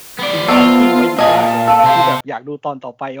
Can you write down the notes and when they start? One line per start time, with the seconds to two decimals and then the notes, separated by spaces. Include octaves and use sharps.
0.19 B3 D5
0.49 A3 B3 C4 F4 D5
1.19 A#2 G#4 D#5 F5 A5
1.68 A4
1.84 C3 C5